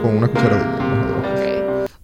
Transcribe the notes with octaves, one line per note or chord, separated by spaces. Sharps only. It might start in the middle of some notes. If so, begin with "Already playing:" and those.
Already playing: F3 G#3 A#3
C3 A#3 A#4
C3
G3
C3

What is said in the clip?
con una cucharadita, mejor de los okay.